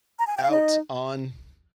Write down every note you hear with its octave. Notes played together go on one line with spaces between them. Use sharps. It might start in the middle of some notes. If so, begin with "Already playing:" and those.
A#5
G#5
G5
F5
D#4 D#5